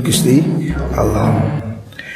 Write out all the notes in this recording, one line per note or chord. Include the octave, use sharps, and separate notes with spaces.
D#3 E3 F#3 A3
C2
D3 D#3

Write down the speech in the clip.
Gusti Allah.